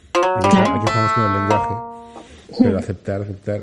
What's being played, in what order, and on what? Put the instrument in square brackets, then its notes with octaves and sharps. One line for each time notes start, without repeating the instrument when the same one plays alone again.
[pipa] F3
F#3
G3
G#3
A3
A#3